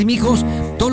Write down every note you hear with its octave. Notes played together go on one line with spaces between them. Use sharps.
D#2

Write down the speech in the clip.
y mijos, todos